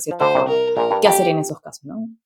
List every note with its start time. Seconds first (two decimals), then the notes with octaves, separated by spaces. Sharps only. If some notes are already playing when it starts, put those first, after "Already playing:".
0.11 F3
0.20 D2 D3 C5
0.35 C2 C3
0.48 A#4
0.77 A#1 A#2 A#4
0.91 G2
1.04 F2 G4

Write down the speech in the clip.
cierta forma. ¿Qué hacer en esos casos, no?